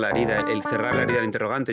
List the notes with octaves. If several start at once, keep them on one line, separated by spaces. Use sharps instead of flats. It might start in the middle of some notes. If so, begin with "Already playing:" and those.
Already playing: C#5
C#2
D4
D4
G#1 C#5
B4